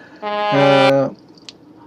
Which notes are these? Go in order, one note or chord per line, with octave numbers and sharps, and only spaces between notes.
G#3
G3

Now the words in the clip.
Uh,